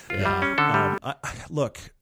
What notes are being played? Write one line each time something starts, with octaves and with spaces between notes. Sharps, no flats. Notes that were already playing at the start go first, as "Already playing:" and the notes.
F4
G3
C#4
D3 A4
G3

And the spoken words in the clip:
Yeah. Um, I, I, look,